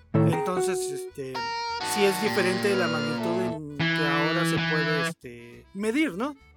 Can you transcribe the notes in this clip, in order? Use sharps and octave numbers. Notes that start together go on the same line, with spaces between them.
A2 D#3 E4 A4 C#5 A#5
G#4 G5 A#5
F#4
A#4
D#3 F#4 F#5 A5
A#2 G4
B4 F6
A4 E5
E3
E3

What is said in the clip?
Entonces, este, sí es diferente la magnitud en que ahora se puede este, medir, ¿no?